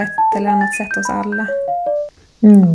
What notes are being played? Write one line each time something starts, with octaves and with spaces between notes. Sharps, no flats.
G#6
A5
A4
G#5
A6
D#7
G6
B5
G6
C#5
F5
D5